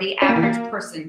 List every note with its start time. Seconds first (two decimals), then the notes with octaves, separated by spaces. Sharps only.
0.22 C#4
0.29 A#3
0.36 E3
0.43 A#3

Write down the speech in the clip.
the average person